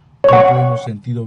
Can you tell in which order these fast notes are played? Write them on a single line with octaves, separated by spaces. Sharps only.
C#5 C#6 F#5